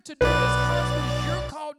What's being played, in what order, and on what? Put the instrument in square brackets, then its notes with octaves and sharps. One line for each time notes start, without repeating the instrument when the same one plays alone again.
[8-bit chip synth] B1 D5 [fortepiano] B4